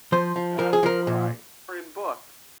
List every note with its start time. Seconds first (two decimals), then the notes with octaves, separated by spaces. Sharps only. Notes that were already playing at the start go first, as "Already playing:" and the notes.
0.12 F3 C5
0.36 F3
0.59 F3 A#4
0.73 G#4
0.83 F3 A#4
1.07 A#2